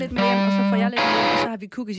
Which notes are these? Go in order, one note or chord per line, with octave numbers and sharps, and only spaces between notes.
G3
D#4 F4 G#4 B4 C#5 F5